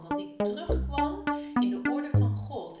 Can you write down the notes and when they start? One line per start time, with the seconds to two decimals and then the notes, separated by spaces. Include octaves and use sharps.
0.11 D4
0.40 G#3
0.69 C2
0.98 D4
1.27 D4
1.56 B3
1.85 D4
2.14 G#2